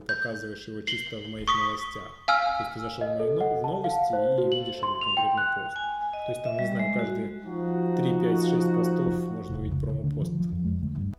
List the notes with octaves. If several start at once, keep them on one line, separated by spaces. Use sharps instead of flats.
G6
C7 F#7 G7
C#6 D#6 B6
F5 G#5 E6 F6
D#5
A4
F#5
A5
F5
C5
F#4
F#7
C6
F7
G5
F#6
G#5
D#5
E5
G3
G#3
F#4
F3 D#4 F#4
F1
C#2
D2
D3
F3
F3
F2
G#3
D2
G2